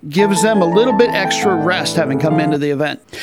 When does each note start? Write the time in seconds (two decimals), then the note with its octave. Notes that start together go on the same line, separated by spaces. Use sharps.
0.19 E3 A5
0.36 A3 A5
0.54 D4 G#5
0.72 E3 A#5
0.90 C4 A5
1.07 E3 A5
1.24 A3 G5
1.42 A2 F#5
1.60 D4
1.77 E3
1.95 A3
2.13 C#3
2.30 F3 F5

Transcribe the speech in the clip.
Gives them a little bit extra rest having come into the event.